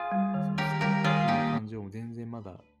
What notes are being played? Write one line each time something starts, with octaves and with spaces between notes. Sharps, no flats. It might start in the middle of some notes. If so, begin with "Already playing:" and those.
Already playing: F4 G#4
G3
D#3
D#3 G4 A#4
G3 G4 A#4
D#3 F4 G#4
A#3 D#4 G4